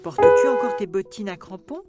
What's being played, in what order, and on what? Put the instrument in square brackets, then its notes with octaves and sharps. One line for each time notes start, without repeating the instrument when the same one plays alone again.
[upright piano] G#4 B4